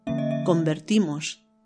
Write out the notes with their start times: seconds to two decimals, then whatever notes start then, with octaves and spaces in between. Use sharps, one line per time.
0.07 D3 F3 A#3 C#4 E5
0.18 D#5
0.31 E5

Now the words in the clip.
Convertimos